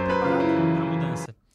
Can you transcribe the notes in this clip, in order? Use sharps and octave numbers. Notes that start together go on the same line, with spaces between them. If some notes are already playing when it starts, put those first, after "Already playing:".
Already playing: F#2 C5
B4
C#3 F4
E4
E3
E3